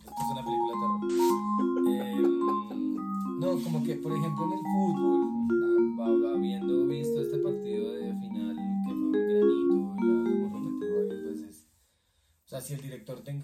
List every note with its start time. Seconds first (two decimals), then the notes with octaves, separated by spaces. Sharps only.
0.12 G#5
0.17 A#3 A#5
0.32 A#5
0.46 F4 G#5
0.60 A#5
0.73 G#3 C6
1.02 C4 F4
1.19 A#5
1.30 G#3 C6
1.58 C4 F4
1.86 G#3
2.13 C#4 F4
2.41 G#3 C6
2.70 C4 D#4
2.98 G3 D#6
3.25 C4 F4
3.54 A#3
3.82 C#4 F4
4.10 G#3 C#6
4.24 C#6
4.38 D#4 A#5
4.52 A#5
4.65 G3 G#5
4.94 C#4 F4
5.22 A#3
5.50 F4
5.78 A#3
6.06 C#4 F4
6.35 G3
6.62 C#4 F4
6.90 A#3 A#4
7.04 A#4
7.18 F4 G#4
7.33 G4
7.46 G3 G#4
7.73 A#3 D#4
8.01 G3
8.31 A#3 D#4
8.58 G3
8.86 C4 D#4
9.14 G#3 G#4
9.42 C#4 F4
9.70 G3
9.98 A#3 F4
10.26 G#3 G4
10.54 C4 D#4
10.82 G3 G#4
10.96 A#4
11.10 A#3 D#4 G4